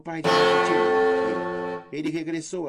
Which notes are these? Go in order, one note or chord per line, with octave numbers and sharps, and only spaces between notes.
F2 A2 A3